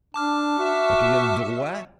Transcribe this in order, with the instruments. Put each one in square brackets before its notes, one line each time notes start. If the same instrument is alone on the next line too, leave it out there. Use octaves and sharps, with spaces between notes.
[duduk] D4 [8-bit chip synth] A5 D6 F6
[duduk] F#4 [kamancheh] E5 C#6